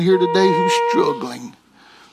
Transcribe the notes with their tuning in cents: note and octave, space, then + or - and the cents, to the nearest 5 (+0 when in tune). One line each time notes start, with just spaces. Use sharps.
A#4 +20